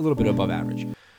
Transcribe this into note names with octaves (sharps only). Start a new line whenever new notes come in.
B2 G#3 D4